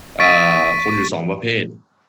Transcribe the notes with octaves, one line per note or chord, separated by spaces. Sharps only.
C#6 A6 B6 D7 D#7